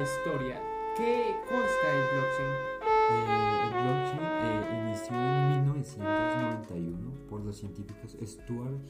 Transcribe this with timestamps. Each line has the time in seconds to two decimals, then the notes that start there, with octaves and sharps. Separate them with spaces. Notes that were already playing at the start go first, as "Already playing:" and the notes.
Already playing: C5
0.55 A4
1.46 C5
2.83 A4
3.28 G#4
3.74 F#4
4.20 D#4
4.65 E4
5.11 F#4
6.02 D#4